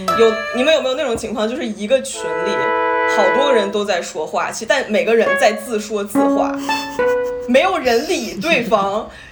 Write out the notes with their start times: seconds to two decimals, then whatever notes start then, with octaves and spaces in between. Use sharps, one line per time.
0.08 D5 E5 E6 G#6
2.15 E4 A4 B4
5.26 C#5
6.15 C#4
6.69 A5
6.99 B4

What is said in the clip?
有你们有没有那种情况，就是一个群里好多人都在说话，其但每个人在自说自话，没有人理对方。